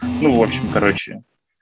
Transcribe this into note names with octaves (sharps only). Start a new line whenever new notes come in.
F2 A2 B3
F2 B2 D#3
C3
F#1 E2 A2 D#3
E2 G2 C3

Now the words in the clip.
Ну, в общем, короче,